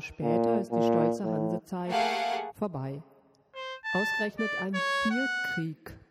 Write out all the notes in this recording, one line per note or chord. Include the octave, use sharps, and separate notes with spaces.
A#2
A#2
A2
A3 A#3 G4 G#4 F5 F#5
C5
A5
D5
C#5
F#5